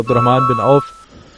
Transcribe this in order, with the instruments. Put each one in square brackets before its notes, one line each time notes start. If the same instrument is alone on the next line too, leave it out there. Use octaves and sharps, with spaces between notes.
[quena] C#6 [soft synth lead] E6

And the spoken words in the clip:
Abdurrahman bin Auf